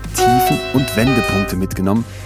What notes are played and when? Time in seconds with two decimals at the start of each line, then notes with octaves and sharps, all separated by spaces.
0.18 F#4 F#5
0.47 E5
0.77 E5
1.07 G4 D#5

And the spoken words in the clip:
Tiefen und Wendepunkte mitgenommen,